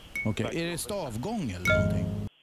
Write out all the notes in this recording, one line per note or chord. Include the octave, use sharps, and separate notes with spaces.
C#7
G#1 F2 D#5 F6 C#7